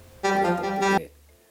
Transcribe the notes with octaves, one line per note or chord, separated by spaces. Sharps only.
G3
F3
G3
G3